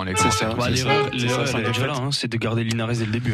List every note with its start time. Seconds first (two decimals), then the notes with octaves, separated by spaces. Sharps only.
0.14 A4
0.89 G#4
1.26 B3
1.64 B3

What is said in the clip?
On est C'est commencé ça. à- Bah, c'est l'erreur, ça, c'est est hein, c'est de garder Linares dès le début.